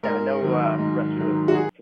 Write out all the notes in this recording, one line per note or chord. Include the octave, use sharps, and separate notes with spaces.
G#2 A#4
D#3 F#3
G#2
D#3 F#3
F#4
G#4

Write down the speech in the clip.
no no uh, rest for the for